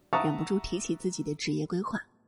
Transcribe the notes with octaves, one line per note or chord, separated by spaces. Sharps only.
E5 F#5 A5 A#5 C#6 D#6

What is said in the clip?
忍不住提起自己的职业规划，